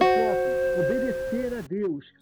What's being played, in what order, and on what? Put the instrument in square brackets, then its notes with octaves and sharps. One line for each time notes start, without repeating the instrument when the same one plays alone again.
[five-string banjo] F#4 [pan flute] C5